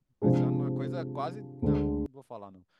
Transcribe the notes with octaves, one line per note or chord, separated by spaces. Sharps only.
C3 F3 G#3 D4 G#4
D2 D3 G#3